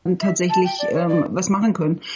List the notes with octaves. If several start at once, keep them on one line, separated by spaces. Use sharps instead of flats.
E5
A5
G5
D5
C#5
D5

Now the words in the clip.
tatsächlich ähm, was machen können.